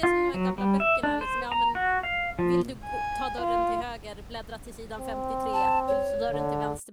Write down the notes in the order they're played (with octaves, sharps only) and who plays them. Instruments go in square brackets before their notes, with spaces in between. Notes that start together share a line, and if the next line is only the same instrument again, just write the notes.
[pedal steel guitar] F4
F#3
G3
E5
D4
C5
A#5
F#4
F5
F3
[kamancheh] G#5
F4
[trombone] C4
[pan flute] A5
C#5
[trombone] D3